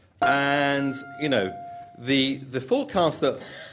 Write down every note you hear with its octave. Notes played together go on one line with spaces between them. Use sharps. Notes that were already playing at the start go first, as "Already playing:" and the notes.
F5 F6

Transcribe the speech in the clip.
and you know, the the forecast that